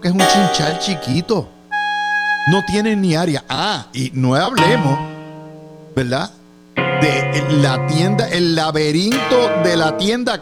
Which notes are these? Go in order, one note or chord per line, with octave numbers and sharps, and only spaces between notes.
C#4 D#4 F#4 G4 A#4
G#5
D#3 A#4
C#3 F3 B3 F4
A2 D#3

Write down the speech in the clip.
que es un chinchal chiquito. No tiene ni área. Ah, y no hablemos, ¿verdad? De la tienda, el laberinto de la tienda